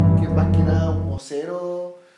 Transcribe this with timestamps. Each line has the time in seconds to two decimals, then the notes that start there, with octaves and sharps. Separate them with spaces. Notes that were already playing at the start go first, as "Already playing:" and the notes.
Already playing: A1 G2 E3
0.27 G1 F#2 E3